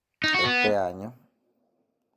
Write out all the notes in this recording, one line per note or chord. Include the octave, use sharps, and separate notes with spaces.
D#4
F#4
B3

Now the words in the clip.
este año.